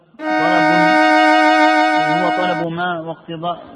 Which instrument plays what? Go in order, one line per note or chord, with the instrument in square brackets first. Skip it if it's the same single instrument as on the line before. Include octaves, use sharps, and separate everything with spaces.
[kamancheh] D#4 F#5